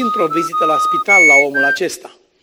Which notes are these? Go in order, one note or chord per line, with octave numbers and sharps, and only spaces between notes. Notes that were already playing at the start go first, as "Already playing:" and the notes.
D#6
E6
D#6
C#7
G6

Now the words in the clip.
într-o vizită la spital la omul acesta.